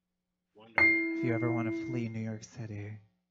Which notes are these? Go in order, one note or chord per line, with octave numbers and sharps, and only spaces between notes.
E4 C7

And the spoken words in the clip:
Wonderful. If you ever want to flee New York City,